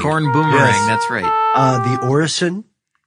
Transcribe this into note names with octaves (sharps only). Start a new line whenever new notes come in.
A#4
A4
G4